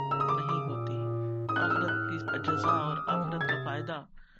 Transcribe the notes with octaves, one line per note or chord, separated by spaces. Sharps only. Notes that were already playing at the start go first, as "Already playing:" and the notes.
Already playing: C#3 A#5
E6
D#6
D6
D6
A#2
A2 D#6
F#6
F6
E6
F6
F#6
A2 F6
G2
E6
G#2
D6
A2 D#6
D#3
F3 E6
D#3
E3
C#3 G#6
C3 A6
A#2